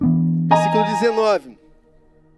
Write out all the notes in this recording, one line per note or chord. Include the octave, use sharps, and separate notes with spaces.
E3 B3 D4
D#5 G#5 A#5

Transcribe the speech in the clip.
Versículo 19.